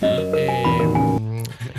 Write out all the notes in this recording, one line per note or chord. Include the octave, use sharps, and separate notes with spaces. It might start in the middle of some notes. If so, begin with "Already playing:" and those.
F#2 F#3 D#5
A#4
A#4
G#5
E2 E3 B5
D#2 D#3 A#4
C#3 G#5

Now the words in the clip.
E, mm,